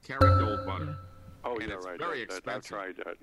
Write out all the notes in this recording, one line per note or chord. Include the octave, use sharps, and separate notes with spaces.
F#2 C5 E6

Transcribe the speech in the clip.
Kerrygold butter. Oh And yeah, it's right. very that, that- I've tried that.